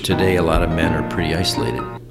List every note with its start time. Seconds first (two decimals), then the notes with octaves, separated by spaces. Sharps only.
0.11 G#2 D#3 F#3 B3 E4 G5
0.20 G#5
0.29 G5
0.59 F5
0.71 D#5
0.83 A#2 F3 A#3 D#4 A5
1.19 F5
1.37 F5
1.54 A#2 F#3 A#3 A#5
1.66 A#5
1.79 D#6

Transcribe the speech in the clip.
today, a lot of men are pretty isolated